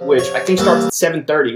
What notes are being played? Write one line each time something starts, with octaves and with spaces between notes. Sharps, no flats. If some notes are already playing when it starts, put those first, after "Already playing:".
Already playing: C3 F3
C#5
E3 G3 A#3 E4